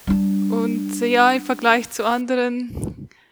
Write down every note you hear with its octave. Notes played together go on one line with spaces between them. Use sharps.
G3 D4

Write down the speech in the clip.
Und ja, im Vergleich zu anderen